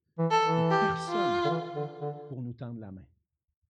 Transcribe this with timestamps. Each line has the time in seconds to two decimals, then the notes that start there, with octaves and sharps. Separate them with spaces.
0.18 E3
0.31 A4
0.44 E3
0.70 G4
1.10 F4
1.45 D3
1.49 E3
1.76 D3
2.01 D3